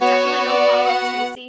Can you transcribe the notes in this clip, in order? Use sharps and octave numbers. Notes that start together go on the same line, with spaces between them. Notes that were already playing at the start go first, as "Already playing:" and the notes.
Already playing: B3 F#4 C#5
D5
F#5